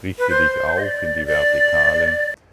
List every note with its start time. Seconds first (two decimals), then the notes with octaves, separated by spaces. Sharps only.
0.19 B4
0.29 C5
0.78 D#5
0.82 D5
1.27 D5